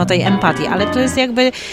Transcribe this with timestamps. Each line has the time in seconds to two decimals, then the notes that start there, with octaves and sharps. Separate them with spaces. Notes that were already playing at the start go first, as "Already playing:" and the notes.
0.01 B1
0.26 E4 F#4 G#4 B4 C#5 F#5
0.47 A#3 B3 C#4 F#4 G4
0.78 F2 F3 D4 A4 D#5
0.98 E2 C#4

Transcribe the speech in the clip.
o tej empatii, ale to jest jakby